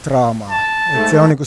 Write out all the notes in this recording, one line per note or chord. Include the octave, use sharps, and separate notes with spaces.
A5
G#2 A3